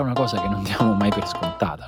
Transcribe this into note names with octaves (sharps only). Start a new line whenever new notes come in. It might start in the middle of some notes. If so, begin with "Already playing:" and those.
F4
F4
F4
F4
E4
F4
F4
E4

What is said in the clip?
una cosa che non diamo mai per scontata,